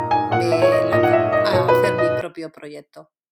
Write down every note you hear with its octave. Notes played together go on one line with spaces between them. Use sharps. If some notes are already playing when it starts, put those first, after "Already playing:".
Already playing: A#2 D#5 A#5
G#5
A#2 F#5
E5
C#5
D#5
A#2 D#5
F#5
E5
D#5
B2 C#5
B4
B4
D#5